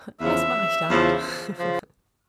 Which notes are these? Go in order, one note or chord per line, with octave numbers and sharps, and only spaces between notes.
E2 C#3 F3 E5
E2 C#3 F3
C#3 F3